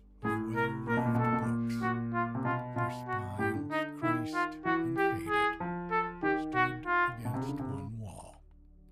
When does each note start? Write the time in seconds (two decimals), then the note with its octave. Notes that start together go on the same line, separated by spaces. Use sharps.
0.24 A2 G#4
0.56 A#4
0.87 A#2 A#4
0.97 B2
1.06 A#2
1.15 B2
1.19 A4
1.24 A#2
1.33 B2
1.43 A#2
1.82 A#2 F#4
2.14 F4
2.35 C3
2.45 B2 F4
2.76 B2 F4
3.08 F#4
3.39 A2 G4
3.55 D3
3.71 D#4
4.03 D#3 E4
4.34 F4
4.65 E3 F#4
4.98 G4
5.29 G#4
5.60 F3
5.91 A4
6.23 D#3 G4
6.55 F#4
6.86 F4
7.25 B2
7.34 C3
7.42 C#3
7.49 D3
7.59 C3
7.70 C#3